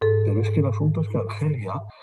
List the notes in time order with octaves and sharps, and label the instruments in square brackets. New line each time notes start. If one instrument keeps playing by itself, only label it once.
[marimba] G#2 A4